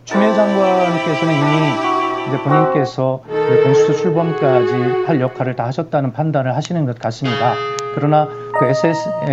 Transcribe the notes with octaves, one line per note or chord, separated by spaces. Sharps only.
C4 E4 G4 B4 A5
D4
F#4
C4 F#4 E6
D#3 A4
F#4 G#4
G#4 F5
D#5 A#5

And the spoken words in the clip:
추미애 장관께서는 이미 이제 본인께서 이제 공수처 출범까지 할 역할을 다 하셨다는 판단을 하시는 것 같습니다. 그러나 그 SS,